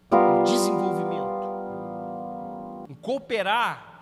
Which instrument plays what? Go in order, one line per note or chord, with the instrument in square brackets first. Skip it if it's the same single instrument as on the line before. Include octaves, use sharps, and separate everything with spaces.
[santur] G3 B3 F4 A#4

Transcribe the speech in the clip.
um desenvolvimento, um cooperar